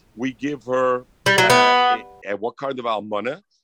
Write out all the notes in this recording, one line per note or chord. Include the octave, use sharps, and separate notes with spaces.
G3
F#3
B3